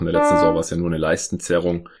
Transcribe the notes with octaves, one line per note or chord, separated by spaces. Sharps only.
D4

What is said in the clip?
in der letzten Saison war es ja nur eine Leistenzerrung.